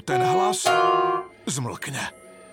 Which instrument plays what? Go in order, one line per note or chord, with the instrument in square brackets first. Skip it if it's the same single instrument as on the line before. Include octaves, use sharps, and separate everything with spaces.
[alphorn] F#4
[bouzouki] D#3 E3 F4 [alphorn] F#4